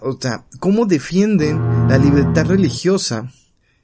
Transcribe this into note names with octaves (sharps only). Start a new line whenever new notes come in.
E2 A#2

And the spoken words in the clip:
O sea, cómo defienden la libertad religiosa.